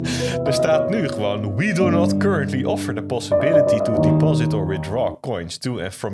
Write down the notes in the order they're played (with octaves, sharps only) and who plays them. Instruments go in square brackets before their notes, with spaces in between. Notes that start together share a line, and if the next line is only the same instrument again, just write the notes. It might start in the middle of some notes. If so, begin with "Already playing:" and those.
Already playing: [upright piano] E2 C3 E3
B4
E5
D#5
D#5
C#5
G2 D3 D5
D5
D#5
D5
D5
D#5
D#2 D#3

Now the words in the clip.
er staat nu gewoon... We do not currently offer the possibility to deposit or withdraw coins to and from